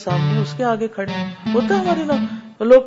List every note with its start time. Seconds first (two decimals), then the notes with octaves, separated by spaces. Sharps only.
0.10 D3
1.08 F#3
1.46 A3
1.60 A3
1.72 G#3
1.86 F#3
2.12 A3